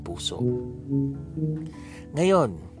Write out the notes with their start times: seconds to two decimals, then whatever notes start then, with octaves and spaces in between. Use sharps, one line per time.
0.40 B2
0.88 C#3
1.37 D#3